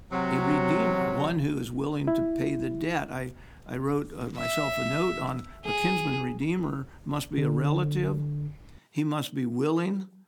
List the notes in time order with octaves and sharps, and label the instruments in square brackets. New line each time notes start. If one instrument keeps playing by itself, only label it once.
[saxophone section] C3 F#3
[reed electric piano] E4
[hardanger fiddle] E5
G#4
[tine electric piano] D3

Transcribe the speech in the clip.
a redeemer, one who is willing to pay the debt. I, I wrote uh, myself a note on a kinsman redeemer must be a relative he must be willing